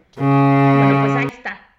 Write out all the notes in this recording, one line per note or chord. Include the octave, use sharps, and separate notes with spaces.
C#3